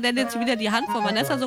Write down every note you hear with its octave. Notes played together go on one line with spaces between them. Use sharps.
G#3
A#3 C#5
A#4
B4
C#5
D#5
F#5
G#5
G#3 A#5
G#5
F#3
E5
C#3 C#5
B2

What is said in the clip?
denn jetzt wieder die Hand von Vanessa so